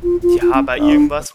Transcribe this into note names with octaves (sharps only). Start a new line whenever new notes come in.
F4
F4
F4
C#4
D4